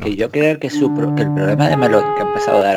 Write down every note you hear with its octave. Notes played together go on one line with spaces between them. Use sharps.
D3
G#4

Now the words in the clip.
Y yo creo que, su, que el problema de Melot, que ha empezado a dar